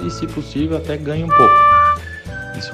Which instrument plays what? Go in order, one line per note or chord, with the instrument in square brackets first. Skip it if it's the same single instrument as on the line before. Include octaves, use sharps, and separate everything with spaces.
[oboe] D5